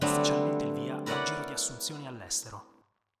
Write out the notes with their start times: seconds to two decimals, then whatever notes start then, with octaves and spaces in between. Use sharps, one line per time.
0.01 D3 F#3 G3 A3 B3 C4
1.06 E4 A#4 B4 C#5 D5 F#5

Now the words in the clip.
ufficialmente il via a un giro di assunzioni all'estero.